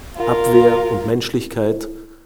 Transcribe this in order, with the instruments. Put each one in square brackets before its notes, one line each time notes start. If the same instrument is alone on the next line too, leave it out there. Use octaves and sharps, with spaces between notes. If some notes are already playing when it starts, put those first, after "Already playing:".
[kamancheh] F4 A#4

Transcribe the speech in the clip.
Abwehr und Menschlichkeit,